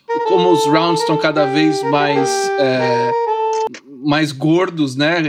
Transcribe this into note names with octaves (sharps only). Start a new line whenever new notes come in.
A#4
A#4
A4
A4
A#4
A4
G4
A#4
A4
G4
A4
A#3 G4
G4 A#4
A#4
A4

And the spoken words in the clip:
como os rounds estão cada vez mais é, mais gordos, né?